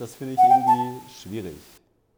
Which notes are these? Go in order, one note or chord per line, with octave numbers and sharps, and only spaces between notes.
F#5
G5
A5